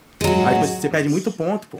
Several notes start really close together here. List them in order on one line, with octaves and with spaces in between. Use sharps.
G#3 F#3 F#4